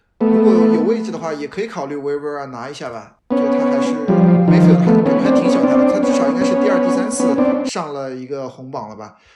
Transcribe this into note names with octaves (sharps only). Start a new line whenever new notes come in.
A3 B3
B3 C#4
F3 G3
D#3 F3
A3 B3
B3 C#4
C4 D4
B3 C#4
C4 D4
B3 C#4
B3 C#4
B3 C#4
C4 D4